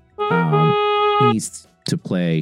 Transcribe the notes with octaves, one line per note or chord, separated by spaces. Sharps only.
G#4
A#4
G#4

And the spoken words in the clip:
um, he needs to play.